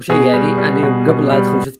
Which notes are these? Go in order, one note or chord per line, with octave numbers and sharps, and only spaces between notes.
B2 G#4
G3
G3
B2
B2
G3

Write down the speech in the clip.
شيء يعني أنا يوم قبل لا أدخل شفت